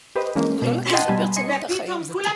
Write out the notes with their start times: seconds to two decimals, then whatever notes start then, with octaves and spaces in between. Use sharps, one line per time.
0.16 G4 B4 C5 D#5
0.35 E3 G#3 A#3 C#4
0.62 B2
0.93 D#5 F#5 G5 A5 C6
1.09 B2 G3 G#5 A5 B5
1.36 D#5 G#5 C6 C#7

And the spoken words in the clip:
לא לקחת ברצינות את החיים, ופתאום כולם.